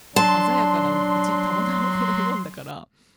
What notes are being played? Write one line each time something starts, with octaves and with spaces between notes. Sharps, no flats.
F#3 D4 A5 C6